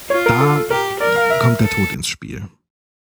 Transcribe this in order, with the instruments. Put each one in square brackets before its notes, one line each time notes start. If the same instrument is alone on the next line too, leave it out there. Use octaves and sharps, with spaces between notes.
[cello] F4 [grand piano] C#5
[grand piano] A#4
A4
A4
[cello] G4 [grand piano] A#4
[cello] A#4 [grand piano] D5
[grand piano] F5
E5
[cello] A4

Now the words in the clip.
da kommt der Tod ins Spiel.